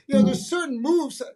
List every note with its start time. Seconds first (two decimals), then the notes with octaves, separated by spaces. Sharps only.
0.13 G#3
0.23 F#3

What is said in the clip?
you know, there's certain moves.